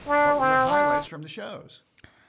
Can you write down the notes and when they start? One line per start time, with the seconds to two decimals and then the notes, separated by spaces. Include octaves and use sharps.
0.08 D4
0.39 C4
0.70 D4